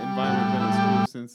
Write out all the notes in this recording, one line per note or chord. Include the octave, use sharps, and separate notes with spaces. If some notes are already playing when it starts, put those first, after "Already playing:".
Already playing: G3
A2 F#4
G3 E4
G4